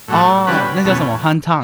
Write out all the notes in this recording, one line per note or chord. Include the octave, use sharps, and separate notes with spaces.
A2 F#3 A3
D3 G3 C#4 F#4 B4
E2 B2 A3 C#4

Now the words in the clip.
哦，那叫什么？汉唐。